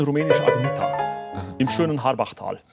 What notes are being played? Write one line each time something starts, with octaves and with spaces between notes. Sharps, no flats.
C#5
D3 B4 D5
B4 D5
D3 C#5 F5
C#5 F5
A5
G#3 F5 G#5
F#2
A2 A5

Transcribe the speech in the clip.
rumänisch Agnita, Aha. im schönen Harbachtal.